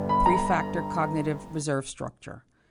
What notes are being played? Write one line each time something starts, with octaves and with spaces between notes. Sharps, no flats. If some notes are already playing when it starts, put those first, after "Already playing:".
Already playing: G1 G2 D3 G3 B3
B5
A#5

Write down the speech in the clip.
Three Factor Cognitive Reserve Structure.